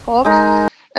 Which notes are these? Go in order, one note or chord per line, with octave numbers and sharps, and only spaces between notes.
G#3 D#4 A#4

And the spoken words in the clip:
خب